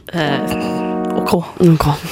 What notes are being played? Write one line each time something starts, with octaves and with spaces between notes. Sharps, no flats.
F#3 A#3 D#4 F#4